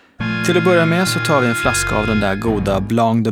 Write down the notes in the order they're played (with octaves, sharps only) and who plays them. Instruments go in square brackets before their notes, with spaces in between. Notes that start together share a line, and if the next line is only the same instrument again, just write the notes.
[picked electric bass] A#2 F3 A3 [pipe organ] F4 G#5
[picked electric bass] A#2 D#3
F#1
A1 G#2 B2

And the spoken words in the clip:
Till att börja med så tar vi en flaska av den där goda Blanc de